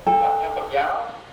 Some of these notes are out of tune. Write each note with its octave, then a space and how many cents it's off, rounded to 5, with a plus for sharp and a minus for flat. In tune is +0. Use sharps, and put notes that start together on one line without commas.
A4 +0 G5 +40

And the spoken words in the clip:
và theo phật giáo,